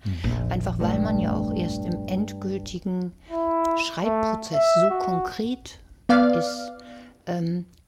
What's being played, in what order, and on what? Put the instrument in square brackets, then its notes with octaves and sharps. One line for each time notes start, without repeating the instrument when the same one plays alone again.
[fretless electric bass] F1 A#1
[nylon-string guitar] G2 A3
[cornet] E4
A3
E5
F#4
[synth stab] B3 D5 F5